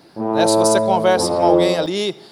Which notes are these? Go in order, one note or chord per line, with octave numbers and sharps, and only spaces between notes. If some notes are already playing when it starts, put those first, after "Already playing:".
A2
F2